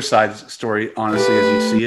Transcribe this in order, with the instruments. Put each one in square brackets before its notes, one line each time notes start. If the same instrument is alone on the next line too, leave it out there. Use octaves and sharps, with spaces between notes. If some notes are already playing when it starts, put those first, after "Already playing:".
[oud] A3 G4 [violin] B4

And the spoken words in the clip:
side's story honestly as you see